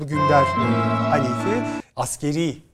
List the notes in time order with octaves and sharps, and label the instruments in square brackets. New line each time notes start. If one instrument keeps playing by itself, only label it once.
[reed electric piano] F#2 [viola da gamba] E3 [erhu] C5
[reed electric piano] A2 A#3 [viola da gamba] E3 C#4 E4 [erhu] E5
[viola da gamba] D4 E4